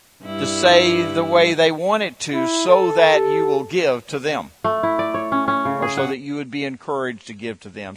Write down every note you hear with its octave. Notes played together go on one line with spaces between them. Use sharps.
G2 G3 E4
E4
A4
G4
A3
E4
D5
C#5
C#4
C#4
C#3
G#4
F#5